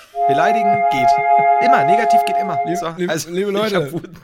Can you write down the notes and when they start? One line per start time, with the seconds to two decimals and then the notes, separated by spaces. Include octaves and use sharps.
0.14 G#4 F5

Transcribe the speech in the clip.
Beleidigen geht. Immer. Negativ geht immer. Lieb, so, also, liebe Leute.